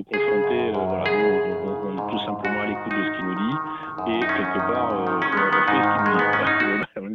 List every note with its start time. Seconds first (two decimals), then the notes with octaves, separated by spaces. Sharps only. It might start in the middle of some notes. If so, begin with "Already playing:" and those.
0.13 C#3 G#4
0.28 C#3
0.44 F#2
0.59 F#2
0.74 F#2
0.90 C#3
1.05 C#3 G#4
1.20 F#2
1.36 F#2
1.52 C#3
1.68 C#3
1.83 C#3
1.98 G#2
2.13 G#2
2.29 G#2
2.45 G#2 F#4
2.60 G#2
2.75 D#3
2.90 D#3 D#4
3.06 D#3
3.22 D#3
3.37 D#3
3.52 D#3
3.67 D#3
3.83 D#3
3.98 F#2
4.14 F#2
4.22 D#4
4.29 D#3 C#4
4.45 F#2
4.60 D#3
4.75 G#2
4.90 G#2
5.07 D#3
5.22 D#3 C#4
5.32 G#3
5.37 D#3 B3
5.53 D#3 B3
5.68 G#2 D#4
5.84 D#3
5.99 D#3
6.06 G#3
6.14 G#2 B3
6.29 D#3 C#4
6.45 D#3 D#4
6.60 F#4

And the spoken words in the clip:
confronter, euh, voilà, nous on, on, est tout simplement à l'écoute de ce qu'il nous dit et quelque part euh, on, on, fait ce qu'il nous dit. on